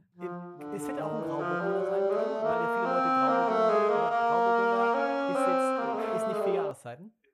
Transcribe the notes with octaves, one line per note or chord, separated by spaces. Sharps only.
F3
D3
D3
D#3
E3
F3
G3
F#3
G3
G#3
A3
A#3
C4
A#3
A3
G#3
A#3
A#3
C#4
C4
A#3
G#3
A3
A3
G#3
G3